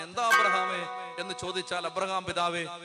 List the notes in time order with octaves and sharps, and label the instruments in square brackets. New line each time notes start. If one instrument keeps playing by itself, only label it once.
[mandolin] B3 F#4 G6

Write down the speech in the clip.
എന്താ അബ്രഹാമേ എന്ന് ചോദിച്ചാൽ അബ്രഹാം പിതാവേ